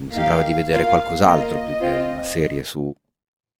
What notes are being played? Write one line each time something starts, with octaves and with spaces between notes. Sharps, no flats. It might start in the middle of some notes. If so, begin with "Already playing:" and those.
A#3 D#4 G4 F5
A#3 F4 F5
A#3 F4 D#5
C4 F4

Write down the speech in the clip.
mi sembrava di vedere qualcos'altro più che una serie su